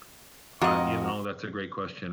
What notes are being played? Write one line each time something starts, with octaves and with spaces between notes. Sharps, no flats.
F2 F#4 A#4 D#5